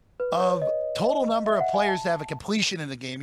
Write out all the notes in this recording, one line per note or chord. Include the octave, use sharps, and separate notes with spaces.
B4
C#5
D#5
D#5
E5
F#5
G#5
A5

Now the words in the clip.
of total number of players to have a completion in the game.